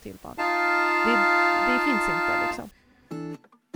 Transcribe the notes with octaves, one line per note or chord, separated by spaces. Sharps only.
D#4 F4 F5 A5